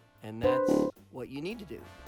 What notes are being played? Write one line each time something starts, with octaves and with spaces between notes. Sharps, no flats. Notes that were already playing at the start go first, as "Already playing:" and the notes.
D4 B4 C5
D1